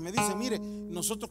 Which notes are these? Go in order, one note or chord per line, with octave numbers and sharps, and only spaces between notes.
G#3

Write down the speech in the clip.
me dicen, mire, nosotros